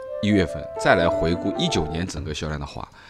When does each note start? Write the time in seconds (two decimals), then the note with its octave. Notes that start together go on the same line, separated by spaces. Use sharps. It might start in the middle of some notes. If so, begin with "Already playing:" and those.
Already playing: C5
0.08 D5
0.31 E5
0.47 D5
0.61 E5
0.76 A4
0.88 B4
1.00 D4
1.11 D4
1.22 B3
1.33 D4
1.44 E4
1.52 F4
1.55 G4
1.67 A4 F5
1.76 G5
1.82 F5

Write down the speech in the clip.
一月份再来回顾一九年整个销量的话，